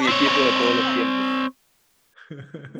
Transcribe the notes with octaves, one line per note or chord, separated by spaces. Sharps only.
C4 C#5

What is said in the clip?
mi equipo de todos los tiempos.